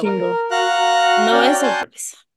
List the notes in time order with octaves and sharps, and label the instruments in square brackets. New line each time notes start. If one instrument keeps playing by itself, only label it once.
[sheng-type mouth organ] A#4
F#4 F5 A#5 F#6
C#4 D5 G5
F#5 G#5 A5 C6 G6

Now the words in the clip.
chingo. No es sorpresa.